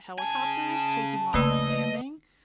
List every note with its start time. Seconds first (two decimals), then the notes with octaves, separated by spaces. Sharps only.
0.18 C#3 G#5 A5
1.34 C#3 A3 A#3 B4 D#5